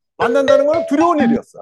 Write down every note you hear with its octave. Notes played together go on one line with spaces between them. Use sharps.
A#4
D5
E5
G#5
A#3